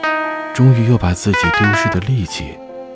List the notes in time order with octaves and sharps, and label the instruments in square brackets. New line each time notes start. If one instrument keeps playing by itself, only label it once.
[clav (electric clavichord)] D#4
B4
A#4
G#4
F#4
E4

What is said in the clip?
终于又把自己丢失的力气，